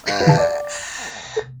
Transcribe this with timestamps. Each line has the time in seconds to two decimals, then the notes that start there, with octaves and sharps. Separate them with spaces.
0.20 B4
0.29 A5
0.38 D5